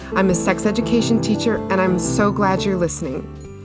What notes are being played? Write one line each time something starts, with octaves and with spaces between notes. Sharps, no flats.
A3
E3
A3
A3
E3
C3
E3
D4
A3
A3
E3
C3
C3
D4
A3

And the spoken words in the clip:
I'm a sex education teacher, and I'm so glad you're listening.